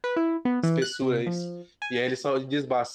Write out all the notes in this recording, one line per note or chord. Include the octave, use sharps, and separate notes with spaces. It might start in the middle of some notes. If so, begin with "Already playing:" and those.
B4
E4
B3
E3
F#6
C3
F3
G#5